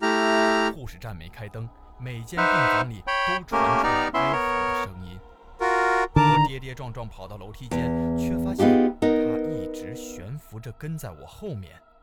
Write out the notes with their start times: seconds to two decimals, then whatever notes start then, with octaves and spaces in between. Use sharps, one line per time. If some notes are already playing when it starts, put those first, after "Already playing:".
0.02 A3 E4 G4 A#5 F6
2.37 D#4 B4 C5 E5 F#5 F6
3.07 C#5 G5 B5
3.52 A3 A#3 C#4 G4 A#4
3.83 B3 D#4 G4 D5 A#5 F6
4.14 B3 C#4 E4 E5 C6
4.32 B3 A#4 C#5
5.61 F4 F#4 A#4
6.16 D3 D#3 D4 A#4 A5 A#5 D6
7.71 E2
8.59 B3 D#4 F4 G4 G#4
9.02 B3 D#4 A#4